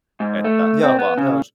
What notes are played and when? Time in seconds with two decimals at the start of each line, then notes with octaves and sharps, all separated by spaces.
0.20 G#2
0.44 A3
0.83 C4
0.99 B3
1.18 C#3